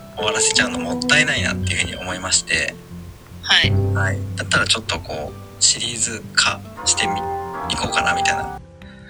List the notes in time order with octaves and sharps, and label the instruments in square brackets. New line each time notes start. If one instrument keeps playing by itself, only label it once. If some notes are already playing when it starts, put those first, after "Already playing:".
[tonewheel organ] A4
B3
F#2
G6
[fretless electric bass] G2 C3
[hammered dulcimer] D#4 F4 B4 C#5
G3
A#3 C#4 D#4 E4
G4
D#5 F#5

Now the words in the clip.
わらせちゃうのもったいないなっていうふうに思いまして、はい。はい。だったらちょっとこう、シリーズ化してみ、いこうかなみたいなう